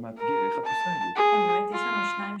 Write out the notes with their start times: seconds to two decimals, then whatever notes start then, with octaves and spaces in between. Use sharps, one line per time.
0.17 A#4
0.65 A5
1.16 G#4
1.72 F4